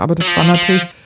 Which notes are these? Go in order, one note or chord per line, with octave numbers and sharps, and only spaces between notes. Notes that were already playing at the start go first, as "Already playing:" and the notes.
F#3
F3
F3